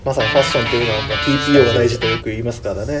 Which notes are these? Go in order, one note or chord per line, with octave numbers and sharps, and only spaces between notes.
D3
E3
D3
C#3
C#3
D3
E3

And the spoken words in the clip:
まさにファッションというのはやっぱ TPO が大事とよく言いますからね。